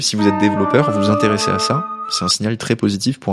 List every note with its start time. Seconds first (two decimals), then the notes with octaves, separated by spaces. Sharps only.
0.19 D#4 A5
0.56 D4 D6
0.87 E6
0.93 D#6
1.11 D#6
1.29 A3 D#6
2.03 E6
2.13 D#6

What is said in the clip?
Si vous êtes développeur, vous vous intéressez à ça, c'est un signal très positif pour